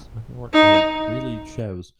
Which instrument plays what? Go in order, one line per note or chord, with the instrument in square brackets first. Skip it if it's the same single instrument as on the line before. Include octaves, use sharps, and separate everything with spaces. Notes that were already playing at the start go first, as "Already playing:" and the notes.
[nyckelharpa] D#4